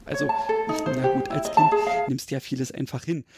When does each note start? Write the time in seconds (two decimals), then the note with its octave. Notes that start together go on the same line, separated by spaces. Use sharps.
0.14 C#5
0.29 A5
0.49 A4
0.69 D#4
0.86 C5
1.04 G4
1.30 E4
1.45 D#5
1.57 A5
1.72 G#4
1.87 F5